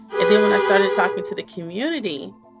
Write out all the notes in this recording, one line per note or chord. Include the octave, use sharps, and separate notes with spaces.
G4 G#4 B4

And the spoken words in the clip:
And then when I started talking to the community